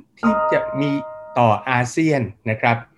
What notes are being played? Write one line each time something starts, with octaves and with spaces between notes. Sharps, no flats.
D#5 A#5 C6 D#6 F6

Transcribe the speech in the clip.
ที่จะมีต่ออาเซียนนะครับ